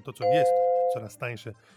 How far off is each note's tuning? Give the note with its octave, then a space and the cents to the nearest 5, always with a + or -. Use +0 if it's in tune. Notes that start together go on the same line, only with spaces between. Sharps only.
C5 -35 F5 +15